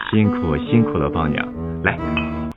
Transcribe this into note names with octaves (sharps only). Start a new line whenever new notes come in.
B3
D3
B3
E2
D#2 E4